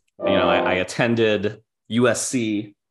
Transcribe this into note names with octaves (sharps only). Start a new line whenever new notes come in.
G2 F3 C4 D#4 D5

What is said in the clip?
You know, I, I attended USC